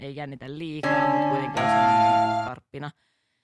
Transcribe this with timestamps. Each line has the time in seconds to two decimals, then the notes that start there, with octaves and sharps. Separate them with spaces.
0.83 D3 C#4
1.57 A2 F5